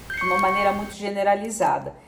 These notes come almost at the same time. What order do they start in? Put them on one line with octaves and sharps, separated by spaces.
G6 C7 C#7 C#6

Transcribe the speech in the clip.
De uma maneira muito generalizada.